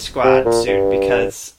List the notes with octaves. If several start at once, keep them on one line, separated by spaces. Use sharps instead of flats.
C3
A#2
G2